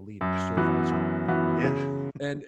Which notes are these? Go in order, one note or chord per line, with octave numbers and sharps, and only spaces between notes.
F#2
E3 B3 F#4
F#2
E3 B3 F#4
C#3